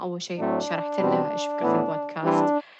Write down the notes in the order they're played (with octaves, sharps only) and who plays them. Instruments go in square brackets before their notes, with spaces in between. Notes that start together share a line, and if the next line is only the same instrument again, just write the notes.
[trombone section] A2 F#3 A3 C4 D4
B2 G3 C4
A2 E3 B3
E3 G3 C4 D4